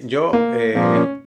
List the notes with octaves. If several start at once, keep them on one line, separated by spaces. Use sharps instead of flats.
A#3
A#2 F3 A#3 C4
C#4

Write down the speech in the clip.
Yo, eh,